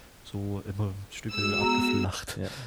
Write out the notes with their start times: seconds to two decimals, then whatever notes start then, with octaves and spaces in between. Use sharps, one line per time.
1.31 G#3 F#4 E6
1.60 B3 A#5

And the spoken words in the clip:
so immer ein Stück weit wieder abgeflacht, ja.